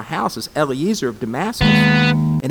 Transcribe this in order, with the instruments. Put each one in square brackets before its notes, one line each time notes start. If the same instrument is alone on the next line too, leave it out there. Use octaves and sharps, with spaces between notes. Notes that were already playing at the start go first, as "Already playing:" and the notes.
[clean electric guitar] D#2 [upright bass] G#3 [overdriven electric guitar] B3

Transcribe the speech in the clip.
house is Eliezer of Damascus. And